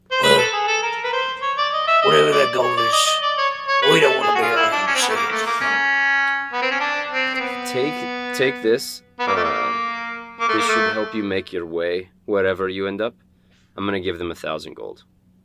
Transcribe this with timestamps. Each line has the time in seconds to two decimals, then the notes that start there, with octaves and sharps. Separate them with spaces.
0.11 C5
0.23 B4
0.38 A4
0.53 G#4
0.68 A4
0.83 A#4
1.04 B4
1.13 C5
1.42 C#5
1.58 D5
1.73 D#5
1.88 E5
2.02 D#5
2.32 D5
2.63 C#5
2.77 D5
2.93 D#5
3.07 D#5
3.22 D5
3.38 C#5
3.68 C#5
3.82 B4
4.01 A4
4.22 G#4
4.35 F#4
4.42 F4
4.56 E4
4.72 D4
4.87 C#4
4.95 C4
5.02 B3
5.09 A3
5.16 A#3
5.31 A3
5.46 A#3
5.61 C#4
6.53 B3
6.62 C4
6.71 C#4
6.80 D4
7.11 C4
7.35 C4
7.40 B3
9.20 B3
9.27 A#3
9.36 A3
9.44 A#3
10.40 A#3
10.49 A3
10.58 A#3
10.69 A3